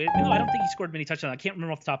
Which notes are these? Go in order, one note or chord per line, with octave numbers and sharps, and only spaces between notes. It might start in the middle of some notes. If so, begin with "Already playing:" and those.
G#5
F#2 D3 F#3 G5
G#5
G5
G5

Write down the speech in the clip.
Even though I don't think he scored many touchdowns, I can't remember off the top